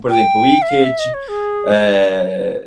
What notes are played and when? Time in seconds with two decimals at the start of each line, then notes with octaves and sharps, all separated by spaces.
0.10 G5
0.62 E5
0.69 F5
0.84 E5
0.99 D#5
1.14 C#5
1.28 G#4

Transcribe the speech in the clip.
por exemplo Wicked, é,